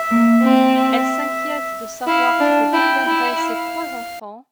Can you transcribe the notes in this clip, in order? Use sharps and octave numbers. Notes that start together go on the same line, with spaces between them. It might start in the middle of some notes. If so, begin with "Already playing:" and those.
Already playing: E5
A#3
C4
E5
E4 F5
D4
E4 G5
E4
F5